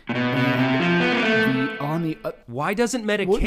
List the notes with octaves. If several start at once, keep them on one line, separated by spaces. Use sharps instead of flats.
A#2
B2
B2
C3
F3
B3
A#3
A3